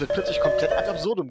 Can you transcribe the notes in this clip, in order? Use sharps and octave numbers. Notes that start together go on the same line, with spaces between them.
D5
A#4 C#5
D5
F#4 D#5
A#4 C#5 E5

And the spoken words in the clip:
wird plötzlich komplett ad absurdum